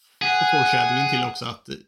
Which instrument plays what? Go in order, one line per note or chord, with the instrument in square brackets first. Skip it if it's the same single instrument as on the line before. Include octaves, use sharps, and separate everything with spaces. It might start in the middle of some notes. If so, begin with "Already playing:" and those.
[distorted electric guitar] G#4 [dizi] F#5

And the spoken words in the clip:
for, foreshadowing till också att